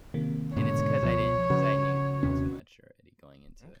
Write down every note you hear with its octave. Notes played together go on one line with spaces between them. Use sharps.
C3 D#3 A#3
G#2 B2 D3 C#5
C#2 B2 F3
C#3 F3 F#4 B4
D#2 C3 C#4